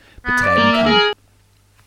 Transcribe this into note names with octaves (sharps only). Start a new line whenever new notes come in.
B3
D5
A#3
E5
G#4 A#4